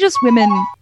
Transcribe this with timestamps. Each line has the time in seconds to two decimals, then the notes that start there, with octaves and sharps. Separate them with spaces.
0.14 C#6
0.27 B5
0.40 G#5
0.49 C#6
0.53 B5